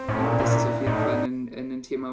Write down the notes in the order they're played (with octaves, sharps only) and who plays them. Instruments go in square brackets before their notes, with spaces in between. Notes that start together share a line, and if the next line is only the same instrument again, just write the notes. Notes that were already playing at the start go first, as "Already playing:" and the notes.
Already playing: [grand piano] C4
[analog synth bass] A2 [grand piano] C#4
[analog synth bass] A#2 [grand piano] D4
[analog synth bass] A#2 [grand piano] E4
[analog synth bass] A2 [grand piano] D#4
[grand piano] D4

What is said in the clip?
Ähm, das ist auf jeden Fall ein, ein Thema.